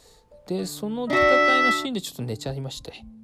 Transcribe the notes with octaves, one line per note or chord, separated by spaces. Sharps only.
D4 F#4 E5